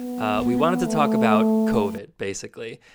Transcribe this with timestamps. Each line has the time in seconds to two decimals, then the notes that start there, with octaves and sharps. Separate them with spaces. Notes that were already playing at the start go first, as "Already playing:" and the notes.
Already playing: B3
0.86 A3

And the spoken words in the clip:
uh, we wanted to talk about COVID, basically.